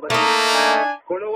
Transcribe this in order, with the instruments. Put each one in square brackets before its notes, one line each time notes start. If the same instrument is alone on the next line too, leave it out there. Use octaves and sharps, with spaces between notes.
[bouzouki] A3 D#4 [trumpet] A#3
[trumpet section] D4 G#5